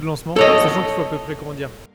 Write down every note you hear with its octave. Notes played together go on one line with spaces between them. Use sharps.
A4 C#5 D#5